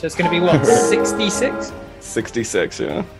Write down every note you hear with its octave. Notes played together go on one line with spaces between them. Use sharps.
A2 G#3 C#4 A5
A4 A#4 F#5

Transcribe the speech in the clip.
That's going to be what? Right. 66. 66, yeah.